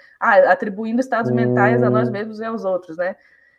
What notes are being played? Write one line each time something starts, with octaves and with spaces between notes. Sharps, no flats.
B2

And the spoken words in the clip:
ah, atribuindo estados mentais a nós mesmos e aos outros, né?